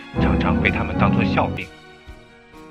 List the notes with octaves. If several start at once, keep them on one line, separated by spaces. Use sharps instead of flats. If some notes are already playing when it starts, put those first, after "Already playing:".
F1 C#2 E3 G3 B3 C4
G1 D#2 A#3
F1 E2 G3 A#3 C#4
F#1 B3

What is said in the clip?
常常被他们当作笑柄。